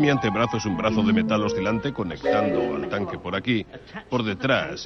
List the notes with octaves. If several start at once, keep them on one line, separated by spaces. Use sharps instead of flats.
G5 G#5 C#6
G#5 B5
A3
D#3 C5
A#4
C#4 G#4 B4 C#5 D5 F#5
F4 F#4 B4